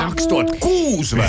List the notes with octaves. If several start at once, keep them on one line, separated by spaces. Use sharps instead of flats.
E4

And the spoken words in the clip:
kaks tuhat kuus või?